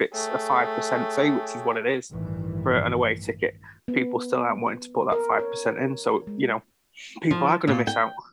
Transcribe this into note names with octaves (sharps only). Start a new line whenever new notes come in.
A3 G#4 C#5 G5
A1 G2 D#3 E3
B3
A#4
C#5
G#3
F3
A#2
G5